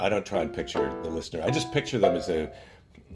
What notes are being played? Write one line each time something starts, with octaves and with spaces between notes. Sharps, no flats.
F4
G3 B3 D4 E4 A4
E4 F#5
G#4 C5 C#5 E5 F5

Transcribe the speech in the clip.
I don't try and picture the listener. I just picture them as a